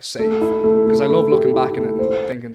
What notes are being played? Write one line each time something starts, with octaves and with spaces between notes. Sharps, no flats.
A3
E4
A3
A3
A3
G4
E4
A3
C5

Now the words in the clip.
save because I love looking back in it and thinking